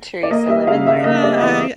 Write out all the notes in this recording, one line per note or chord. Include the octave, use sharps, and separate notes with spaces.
D5
A#3 D#5
G3 E5
C#3 F5
C#3 E5
A#3 D#5
G3 D5
E3 D#5